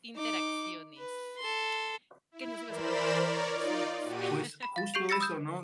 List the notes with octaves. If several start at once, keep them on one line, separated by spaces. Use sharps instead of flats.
D#4 D6
B4
A4 C6
E4
E3 A#4 C5 D5 B5 E7
A#4 C#5 D5
D#4 F4 D5
A#2 F#4 G4 D#7
B5
F5 A6
G4 C#6 G6 C7 D7 F7
B5 E6 A6 A#6 C#7
D#6 E6 G6 E7